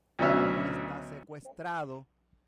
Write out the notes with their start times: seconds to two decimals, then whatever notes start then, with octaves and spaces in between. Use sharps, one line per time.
0.19 D2 B2 F#3 C#4 E5 F6